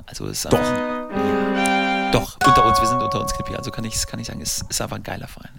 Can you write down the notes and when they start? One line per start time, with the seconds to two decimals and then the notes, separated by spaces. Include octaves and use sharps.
0.51 B3 D#4 D#5
1.10 G3 G#3 C4 G#4
1.54 F5 G5
2.41 C#5 F#5